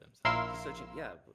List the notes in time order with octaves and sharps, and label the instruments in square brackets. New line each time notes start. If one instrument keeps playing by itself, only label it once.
[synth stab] A#1 E4 A#4 F5 C6 E6